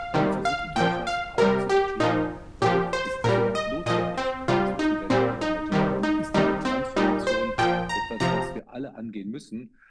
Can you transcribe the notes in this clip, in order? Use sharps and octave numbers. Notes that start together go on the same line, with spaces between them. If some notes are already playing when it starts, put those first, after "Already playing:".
Already playing: F5
C3 D#3 G3
F5
A#2 F3 G5
F5
C3 G3 A#4
G4
A#2 F3 D#4
A#2 F3 G4
C5
A#2 G3 A#4
D#5
A#2 F3 D#5
C4
C3 G3 F4
D#4
A#2 G3 C4
D#4
C3 D#3 G3
D#4
C3 D#3 G3 D#4
C4
A#2 G3 D#4
C5
A#2 F3 G5
A#5
C3 F3 A#5